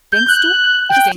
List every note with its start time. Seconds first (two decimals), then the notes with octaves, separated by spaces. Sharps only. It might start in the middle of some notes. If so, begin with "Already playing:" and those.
0.12 G6
0.28 F#6
0.89 G5